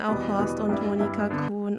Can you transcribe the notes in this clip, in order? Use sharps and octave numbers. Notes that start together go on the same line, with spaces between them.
E2 B2 G3 B3
E2 B2 G3 B3
G2 G3 E4
G2 G3 E4
D3 B3